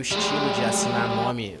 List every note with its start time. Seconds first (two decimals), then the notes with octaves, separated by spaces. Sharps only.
0.11 G3 G#3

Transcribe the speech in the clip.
estilo de assinar nome